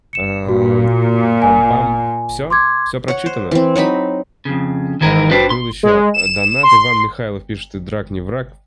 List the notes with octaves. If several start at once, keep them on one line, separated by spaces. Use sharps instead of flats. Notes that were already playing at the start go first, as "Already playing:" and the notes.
C#7 E7
A#2 F#4
G#5
C6 D6 G#6
C#5 F#5
C5
E3 C4
F#3 C4 D#4 B5
F2 C#3
D#3 E3 E4 A#4
D4 F#4 G4 B4 C5
C6
G#3
E7
C6